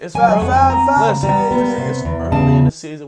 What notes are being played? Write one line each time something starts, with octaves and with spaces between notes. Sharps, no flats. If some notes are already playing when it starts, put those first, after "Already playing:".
F#3 G#5
G#5
F2 F#5
G#5
C4 A#5
C#3
G3 A#5
B3
C3
E2
C#3 A5